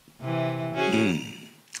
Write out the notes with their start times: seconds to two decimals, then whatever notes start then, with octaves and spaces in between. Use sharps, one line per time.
0.21 C3 E3
0.74 C#4 F#4 G#4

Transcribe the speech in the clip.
Mm.